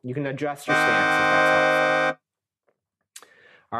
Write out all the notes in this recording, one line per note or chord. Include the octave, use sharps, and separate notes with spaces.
D#3 C4 C5 D#5 F#5 D6